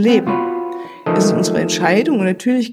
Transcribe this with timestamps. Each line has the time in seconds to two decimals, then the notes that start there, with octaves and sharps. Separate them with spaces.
0.08 B3 C4
0.27 F4 F#4 B4 C#5
1.06 D#3 F3 A3 C#4 A4 D#5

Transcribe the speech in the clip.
leben. Es ist unsere Entscheidung und natürlich